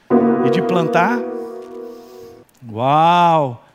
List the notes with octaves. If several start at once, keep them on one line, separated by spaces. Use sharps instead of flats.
A#3 B3 E4 F#4 B4